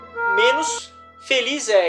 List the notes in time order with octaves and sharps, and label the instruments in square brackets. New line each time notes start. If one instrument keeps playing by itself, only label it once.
[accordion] A#4